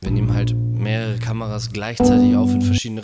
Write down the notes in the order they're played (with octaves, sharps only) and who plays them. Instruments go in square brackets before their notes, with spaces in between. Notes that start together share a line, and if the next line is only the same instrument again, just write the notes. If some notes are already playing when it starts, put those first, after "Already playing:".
[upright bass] A#1
[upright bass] G2 [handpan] B3